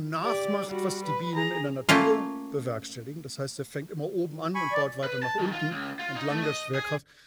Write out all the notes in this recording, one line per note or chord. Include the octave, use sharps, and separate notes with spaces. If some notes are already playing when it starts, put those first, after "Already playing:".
G4 D5
G3 F#4
B4
G#4 A#5
A3 A#3 C#4 F4
G#5 B5 C#6
D5
B4
A5
D#3
F4
C#2
F4
D#4
A3
D#5
G#4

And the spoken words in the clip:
nachmacht, was die Bienen in der Natur bewerkstelligen. Das heißt, er fängt immer oben an und baut weiter nach unten entlang der Schwerkraft.